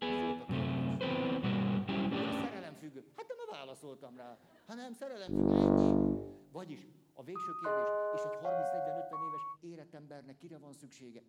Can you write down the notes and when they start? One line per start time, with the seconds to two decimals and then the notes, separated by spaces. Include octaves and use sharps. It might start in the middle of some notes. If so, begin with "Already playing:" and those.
0.02 B3 G#4
0.49 F#2 C3 A3
1.01 E3 B3 C4 B4 C5
1.43 G2 B2 G3 A#3 F#4
1.89 F#3 G3 C#4 E4 G4
2.11 A3 C#4 D4 F#4 G4 D5
5.29 G1
7.36 D#6
7.64 G#4 D#5 C6 F#6
8.45 C#5 F5 F#5
9.13 C#6